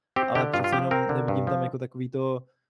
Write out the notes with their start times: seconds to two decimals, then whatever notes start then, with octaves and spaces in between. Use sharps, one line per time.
0.16 C4 G4
0.35 D3 G4
0.54 G2 F4
0.64 F4
0.72 F3 G4
0.91 C4 A#4
1.09 D3
1.28 G2
1.47 F3